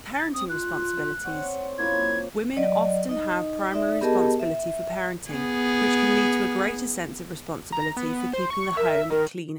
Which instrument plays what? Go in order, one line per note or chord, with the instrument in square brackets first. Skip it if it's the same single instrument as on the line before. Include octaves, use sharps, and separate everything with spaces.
[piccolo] A6
[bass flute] C4 [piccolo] D#6
[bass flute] F4 [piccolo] F#6
[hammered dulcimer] C4 C#5 D5 [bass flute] F#5
[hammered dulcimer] F#2 A#3 F4 [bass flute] E4 [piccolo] G#6
[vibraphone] F#3 D5 D#5
D#4 D#5
D#4 D5 E5
B3 G4 G#4 A#4 D#5 A5
E5
[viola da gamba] B3 G#4
[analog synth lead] A#5
B3
C5
C#6
[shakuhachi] A#4 [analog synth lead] E5
[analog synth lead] D#3 [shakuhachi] A#4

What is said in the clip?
parenting responsibilities. Women often have primary responsibility for parenting, which can lead to a greater sense of responsibility for keeping the home clean